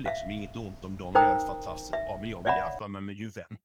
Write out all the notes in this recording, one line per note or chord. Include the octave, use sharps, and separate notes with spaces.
E5 F5
D#4 A#4 C5 G5 A#5 D#6
E5
C#5 D5 E5 F#5 B5